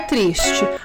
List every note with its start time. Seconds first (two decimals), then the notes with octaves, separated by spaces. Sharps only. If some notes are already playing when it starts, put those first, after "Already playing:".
Already playing: G#5
0.39 E5
0.43 C#4 F#4 C#5 F#5